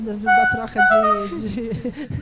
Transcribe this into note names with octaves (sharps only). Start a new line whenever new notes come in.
F#5
F#5
E5
D#5